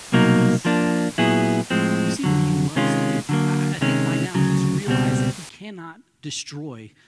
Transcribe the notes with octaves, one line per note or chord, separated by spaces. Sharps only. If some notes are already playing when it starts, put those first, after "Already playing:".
C2 B2 F#3 A#3 D#4
F3 A#3 D4
A#2 F#3 B3 E4 G#4
A2 F3 G#3 C4
F2 D3 F#3
C3 D#3 G#3 C#4 F4
D3 F#3 A#3
C3 D#3 G#3 C#4
D2 C#3 F#3
C#2 B2 G3 C4